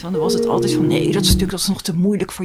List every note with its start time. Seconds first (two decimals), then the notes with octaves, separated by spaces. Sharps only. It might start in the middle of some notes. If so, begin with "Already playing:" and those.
0.14 A#4
0.23 A#3 G#4
0.38 A#4
0.53 C3 F4
0.69 D#4
0.83 D#3 F4
1.14 F#3